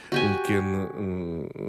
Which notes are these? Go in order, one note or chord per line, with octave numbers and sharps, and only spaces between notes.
F#4 G4 G#5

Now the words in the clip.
um pequeno, um,